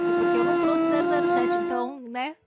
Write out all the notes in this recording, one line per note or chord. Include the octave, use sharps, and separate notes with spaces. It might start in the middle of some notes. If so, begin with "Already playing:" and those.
Already playing: F4
E4
F4